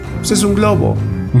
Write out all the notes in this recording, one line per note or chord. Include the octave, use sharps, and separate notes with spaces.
A1
B3
D#1
G#1
F#2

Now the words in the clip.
Pues es un globo.